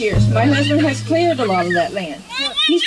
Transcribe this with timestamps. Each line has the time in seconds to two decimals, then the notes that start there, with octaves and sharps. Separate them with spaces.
0.13 A2 G#3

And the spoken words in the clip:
years. My husband has cleared a lot of that land. He's